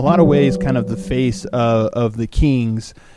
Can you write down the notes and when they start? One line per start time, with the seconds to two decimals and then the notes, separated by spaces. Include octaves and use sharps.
0.06 E3 F#3 G3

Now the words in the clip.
lot of ways, kind of the face of, of the Kings,